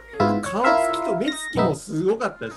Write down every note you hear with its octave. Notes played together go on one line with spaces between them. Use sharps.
G#2 B3 E4 F4 E5
C#5
E4 F4 A#4 E5 F5
A#6
B1 F#2 B3 D#4 E5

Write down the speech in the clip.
リーの顔つきと目つきもすごかったし。